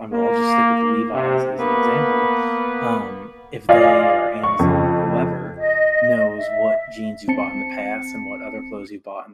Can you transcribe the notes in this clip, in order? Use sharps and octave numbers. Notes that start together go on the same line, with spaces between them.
A#3
C3
A#3 B3 B4
F4 D5 D#5 F5 G#5
C#6
F2 C#3
D#5
E5
C4 A5 C#7